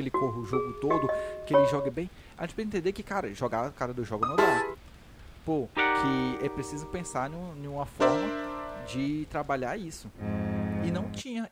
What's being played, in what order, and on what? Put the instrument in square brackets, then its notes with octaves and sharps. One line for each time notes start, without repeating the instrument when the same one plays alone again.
[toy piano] F#4
G#4
F#4 G4 D#5
D#5
G4 C#5 B5
[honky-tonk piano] D#6
[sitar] E4 [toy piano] G4 B4 C6 [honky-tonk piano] G#4 [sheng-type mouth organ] A5
[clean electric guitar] D#4 G4 A#4 D5 F5 F#5
[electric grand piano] D4 A#4 C5 D5 E5
[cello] F2 G#2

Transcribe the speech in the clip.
ele corra o jogo todo, que ele jogue bem, a gente precisa entender que, cara, jogar cada do jogo não dá. Pô, que é preciso pensar em uma forma de trabalhar isso. E não tinha.